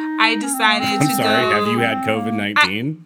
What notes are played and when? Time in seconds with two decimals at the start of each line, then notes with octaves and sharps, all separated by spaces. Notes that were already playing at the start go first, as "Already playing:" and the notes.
Already playing: D#4
0.43 C#4
0.54 C4
0.67 A#3
0.79 C4
1.42 F#4
1.53 G#4
1.66 G#4
1.77 C4
1.91 C4
2.15 A#3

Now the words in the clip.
I decided I'm to sorry. go. Have you had COVID nineteen?